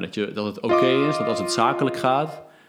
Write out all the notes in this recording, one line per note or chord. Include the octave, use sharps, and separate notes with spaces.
F4 D#5 D6